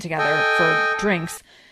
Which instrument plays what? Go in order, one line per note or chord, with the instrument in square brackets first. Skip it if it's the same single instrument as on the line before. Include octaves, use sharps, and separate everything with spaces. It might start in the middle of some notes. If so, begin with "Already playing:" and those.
[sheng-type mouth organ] A4 D#5 G5 G#5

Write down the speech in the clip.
together for drinks